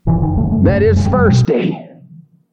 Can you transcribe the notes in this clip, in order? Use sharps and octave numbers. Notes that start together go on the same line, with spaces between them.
F#2 C#3 E3
D#3
F#2 C#3 A3
A3
F#2 C#3
F#2 C#3 G#3
G3
F#3
G3
B2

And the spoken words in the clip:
that is thirsty,